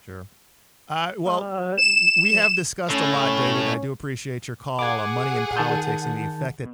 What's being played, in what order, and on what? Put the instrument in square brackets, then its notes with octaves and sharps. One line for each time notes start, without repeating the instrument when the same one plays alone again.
[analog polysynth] E7
[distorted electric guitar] A2 [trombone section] C#4
[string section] G#4 F#5 [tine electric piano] D6 G#6
[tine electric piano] D#3 A5 G6